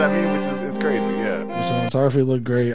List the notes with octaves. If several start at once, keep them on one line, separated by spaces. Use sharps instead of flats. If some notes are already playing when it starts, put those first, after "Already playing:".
Already playing: G3 D4 G4 C5
G#3 C4 G4 A#4
F3 C4 F4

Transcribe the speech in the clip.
what I mean? Which is, is crazy. Yeah. The cinematography looked great.